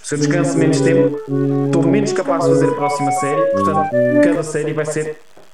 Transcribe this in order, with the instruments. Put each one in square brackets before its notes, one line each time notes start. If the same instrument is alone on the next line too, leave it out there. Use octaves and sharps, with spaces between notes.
[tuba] D3 [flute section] C#4
[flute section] C#4
[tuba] C#3 [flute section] G4
[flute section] B4
D4
A4
[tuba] C#3 [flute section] F#4
[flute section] F#4
C#4
C#4
F#4
C#4
[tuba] C#3 [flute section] B4
[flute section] B5
F#5
F#5
C#6
C#5
[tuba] G2 [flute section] C#6
[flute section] G5
[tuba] B2 [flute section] D5
[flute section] D4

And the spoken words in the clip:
Se eu descanso menos tempo, estou menos capaz de fazer a próxima série, portanto, cada série vai ser